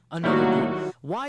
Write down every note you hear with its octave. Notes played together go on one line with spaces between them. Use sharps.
A2 D#3 F#3 G3 A#3 E4 F#4